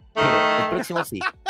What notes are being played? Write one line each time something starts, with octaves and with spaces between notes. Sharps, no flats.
D#3 A3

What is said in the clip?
pero el próximo sí.